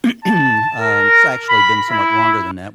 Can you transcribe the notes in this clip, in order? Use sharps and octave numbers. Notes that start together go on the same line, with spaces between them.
A5
A#4
B5
E4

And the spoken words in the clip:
um, it's actually been somewhat longer than that.